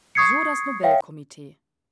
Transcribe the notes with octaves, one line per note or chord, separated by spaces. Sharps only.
C#6 D#6 G#6 C7 C#7
C#5 E5 F5 G5